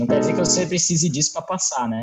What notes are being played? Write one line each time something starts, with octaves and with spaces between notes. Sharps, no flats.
B2 G#3 D#4 A4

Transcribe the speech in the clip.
Não quer dizer que você precise disso para passar, né?